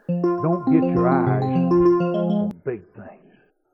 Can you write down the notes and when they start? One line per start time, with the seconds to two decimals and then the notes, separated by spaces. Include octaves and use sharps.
0.09 F3
0.24 F4
0.38 F4
0.53 F4
0.67 C4
0.82 F3
0.96 F4
1.12 C4
1.27 C3
1.42 C4
1.55 F3
1.71 F4
1.85 F4
2.00 F3
2.14 G#3
2.30 G#3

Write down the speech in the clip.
Don't get your eyes on big things.